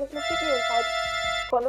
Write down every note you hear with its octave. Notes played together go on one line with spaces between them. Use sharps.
E5 F5 A6